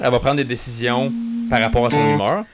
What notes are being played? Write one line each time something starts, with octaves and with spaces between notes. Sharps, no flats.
A#3
D3 A4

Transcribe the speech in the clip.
Elle va prendre des décisions par rapport à son humeur.